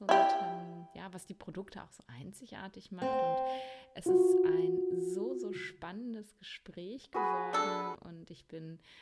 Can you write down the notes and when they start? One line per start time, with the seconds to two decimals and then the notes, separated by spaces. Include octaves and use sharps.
0.09 E4 G4
3.02 C4
4.06 F4 F#4
7.14 F#4 G#4 B4
7.53 D4 A4